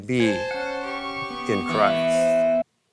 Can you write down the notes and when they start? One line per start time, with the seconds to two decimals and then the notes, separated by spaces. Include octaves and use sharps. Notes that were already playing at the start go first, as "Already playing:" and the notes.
0.20 C5 G#5 A5
0.51 C#4 F#5
0.84 G4 C#6
1.30 B3
1.69 E3
2.11 C5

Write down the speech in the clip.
be in Christ.